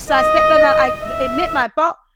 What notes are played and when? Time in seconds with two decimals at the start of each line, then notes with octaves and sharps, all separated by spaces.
0.10 D#5
1.04 E5